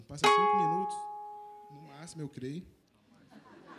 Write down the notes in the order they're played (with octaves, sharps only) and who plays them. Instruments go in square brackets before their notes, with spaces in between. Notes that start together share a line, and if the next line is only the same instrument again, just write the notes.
[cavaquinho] G#4 C#6